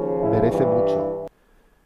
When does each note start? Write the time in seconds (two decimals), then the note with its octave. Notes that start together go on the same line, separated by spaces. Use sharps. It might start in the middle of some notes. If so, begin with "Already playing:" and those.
Already playing: D#2 C#3 F3
0.21 E4
0.50 G2 E3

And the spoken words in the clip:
merece mucho.